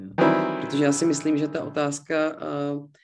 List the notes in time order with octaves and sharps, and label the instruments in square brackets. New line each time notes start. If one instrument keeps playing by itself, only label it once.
[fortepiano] D#3 E3 F#3 G3 C4 E4